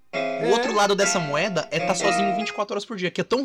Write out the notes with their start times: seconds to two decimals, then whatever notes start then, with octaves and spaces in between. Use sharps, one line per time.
0.14 C#3 E3 C4
0.63 A4 G#5 A5 D#6
1.01 G3 A3 B3 E4 B4 F5
1.79 D#3 F3 C#5
2.00 D#2 D#3 E3 A#3 D#5 E5
2.41 G#4